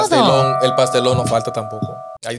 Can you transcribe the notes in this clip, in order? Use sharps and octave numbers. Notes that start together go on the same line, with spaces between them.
D#5 E5 F#5 D6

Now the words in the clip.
pastelón. El pastelón no falta tampoco. Hay